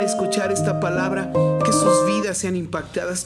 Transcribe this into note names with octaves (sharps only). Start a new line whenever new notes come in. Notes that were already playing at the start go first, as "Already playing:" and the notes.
Already playing: A3 D#5 F5
G4
D#3
C4
D#3 C5
D5
D#4
C5 D5